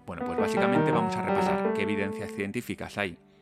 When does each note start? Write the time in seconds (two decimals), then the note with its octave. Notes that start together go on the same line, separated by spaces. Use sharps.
0.20 B3
0.38 A3
0.57 G3
0.75 D#3
0.93 F#3
1.29 G3
1.38 F#3
1.46 G3
1.65 A3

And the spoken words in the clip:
Bueno, pues básicamente vamos a repasar qué evidencias científicas hay